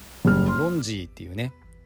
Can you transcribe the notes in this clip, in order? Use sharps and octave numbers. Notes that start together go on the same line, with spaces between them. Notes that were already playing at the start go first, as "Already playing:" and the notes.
F#1 G3 F6
C6